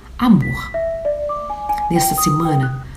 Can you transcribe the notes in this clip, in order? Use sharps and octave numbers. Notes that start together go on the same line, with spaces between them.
B6
E5
D5
D6
G#5
G#5
G5
D#6
G5
F#6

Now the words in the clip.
amor. Nesta semana,